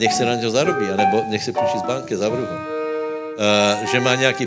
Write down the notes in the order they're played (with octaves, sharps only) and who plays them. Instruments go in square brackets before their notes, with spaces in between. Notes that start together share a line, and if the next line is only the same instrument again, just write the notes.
[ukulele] F#4 F#5
G4 G#4
C#5 G5 G#5
F#4 D5 F#5 A#5
E4
[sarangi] D#4
[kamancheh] A#4
F#5 A#5
[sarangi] G4